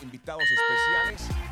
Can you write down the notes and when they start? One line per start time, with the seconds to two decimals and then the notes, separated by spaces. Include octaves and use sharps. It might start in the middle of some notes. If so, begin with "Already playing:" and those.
0.39 A6 A#6 F#7
0.57 A#4